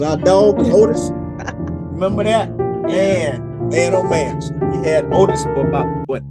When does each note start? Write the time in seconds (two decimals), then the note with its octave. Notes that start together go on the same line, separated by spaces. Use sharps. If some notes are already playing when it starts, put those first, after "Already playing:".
0.06 F1 E2 D3
0.22 D4
0.40 C#4
0.56 F1 E2 D3 A#3
0.69 C#4
0.82 D4
0.95 F4
1.07 F1 E2 D3
1.58 F1 E2 D3
2.08 A#1 A#2
2.59 A#1 A#2 G4
2.84 E4
3.09 A#1 A#2
3.60 A#1 A#2 F4
3.77 G4
3.93 A4
4.03 G4
4.11 E1 D2 C#3 E3 A4
4.61 E1 D2 C#3 E3 G4
4.87 A#4
5.11 E1 D2 C#3 E3 A4
5.29 A4
5.45 A#4
5.62 E1 D2 C#3 E3 A#4
5.79 A4